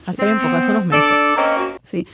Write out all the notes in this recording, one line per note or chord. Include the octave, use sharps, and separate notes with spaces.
C4
B3
D4 A4 D5
A#3 C4 C#4 D#5
F#4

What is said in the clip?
Hace bien poco, hace unos meses. Sí.